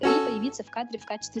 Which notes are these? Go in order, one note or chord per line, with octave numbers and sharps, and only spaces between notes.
C#4 F#4 A4